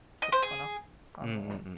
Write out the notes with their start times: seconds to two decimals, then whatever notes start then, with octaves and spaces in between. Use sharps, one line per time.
0.22 D#5
0.32 C5
0.43 G#4